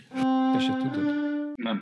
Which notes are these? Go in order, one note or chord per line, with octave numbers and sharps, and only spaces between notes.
C4
D4